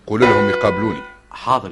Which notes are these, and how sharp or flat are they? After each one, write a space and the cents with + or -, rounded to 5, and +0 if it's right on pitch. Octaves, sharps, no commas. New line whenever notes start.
F4 +45 B4 +0 G5 -20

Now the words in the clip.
قول لهم يقابلوني. حاضر